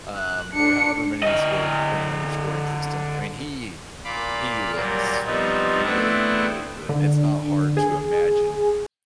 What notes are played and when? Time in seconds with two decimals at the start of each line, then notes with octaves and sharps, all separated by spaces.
0.16 F#6
0.54 D4 C#7
1.23 D3 D#5
4.04 A#2 F5 B5 D6
4.75 A#2 F#3 G3 A#3
5.25 F3 G3 B3 C4 D#4
5.83 A3 B3 C4 D4 E4
6.89 D3
7.77 G#4